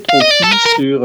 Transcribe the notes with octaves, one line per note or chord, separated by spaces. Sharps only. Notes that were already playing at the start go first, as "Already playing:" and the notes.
F5
D#5
D5
A4
A#4
A#4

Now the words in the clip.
trop qui sur